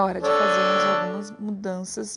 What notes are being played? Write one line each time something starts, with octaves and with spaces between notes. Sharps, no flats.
D4 A4 C#5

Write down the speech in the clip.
hora de fazermos algumas mudanças